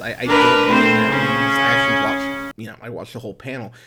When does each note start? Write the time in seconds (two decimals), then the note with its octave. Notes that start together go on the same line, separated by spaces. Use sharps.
0.26 D4 A#4 B4
0.67 A3 C4 C5
1.07 C#3 C#4